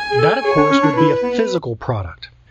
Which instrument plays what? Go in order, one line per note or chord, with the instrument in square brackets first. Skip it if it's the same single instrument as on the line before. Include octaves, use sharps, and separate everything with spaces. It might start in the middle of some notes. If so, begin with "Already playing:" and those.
Already playing: [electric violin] G#5
[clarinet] G#4
A4
[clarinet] G#4 [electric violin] C#5
[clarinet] D4
C#4
D4
[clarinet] E4 [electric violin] B4
[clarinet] B3